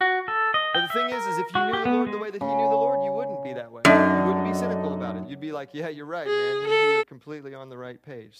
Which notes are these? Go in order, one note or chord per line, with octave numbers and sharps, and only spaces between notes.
F#4
A4
D#5
G5
E5
A#4
F#4
G4
B3
G#3
C#3
F#2 D4 D#4 A4
G#4
A4